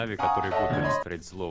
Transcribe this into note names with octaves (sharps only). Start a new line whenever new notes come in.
F5 F#5 G#5 A#5 C#6 D#6
A4 C#5 D#5 E5 F#5 A5
D2 D4 G#6
C#5 D#5 B5 C6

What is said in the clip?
Нави, которые будут олицетворять зло.